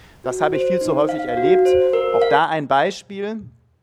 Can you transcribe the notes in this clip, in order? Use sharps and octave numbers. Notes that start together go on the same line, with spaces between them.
F#4
C5
D#4
F5
F#4
C5
A#4
F5